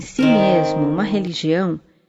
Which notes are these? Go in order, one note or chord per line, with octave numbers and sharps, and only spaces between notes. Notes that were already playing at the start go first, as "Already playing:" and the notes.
D#3 C4 A#4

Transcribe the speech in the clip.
si mesmo uma religião,